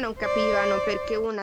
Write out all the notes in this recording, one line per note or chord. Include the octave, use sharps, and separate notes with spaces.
C5 D5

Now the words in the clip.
non capivano perché una